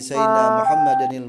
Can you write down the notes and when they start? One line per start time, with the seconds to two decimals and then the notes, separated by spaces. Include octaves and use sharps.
0.16 A3
0.65 G5